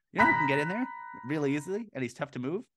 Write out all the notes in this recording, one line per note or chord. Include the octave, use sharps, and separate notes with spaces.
A#5 B5 F#6 B6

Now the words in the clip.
You know who can get in there really easily, and he's tough to move?